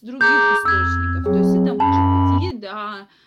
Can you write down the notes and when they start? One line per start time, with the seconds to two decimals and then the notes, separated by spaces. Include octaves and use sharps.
0.21 G#4 A#5 D6 G6
0.65 F2 E6 G#6
1.26 F#3 C4 G#4
1.80 F#2 C#4 A5 B5